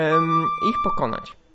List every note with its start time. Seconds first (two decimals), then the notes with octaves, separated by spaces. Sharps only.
0.11 D6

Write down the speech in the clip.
ich pokonać.